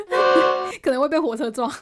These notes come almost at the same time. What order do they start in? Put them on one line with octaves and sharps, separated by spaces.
F#4 C5 D5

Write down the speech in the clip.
可能会被火车撞。